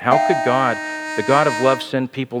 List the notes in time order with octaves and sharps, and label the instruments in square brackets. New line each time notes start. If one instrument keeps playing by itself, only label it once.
[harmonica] D#4 [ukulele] E5 F5 G5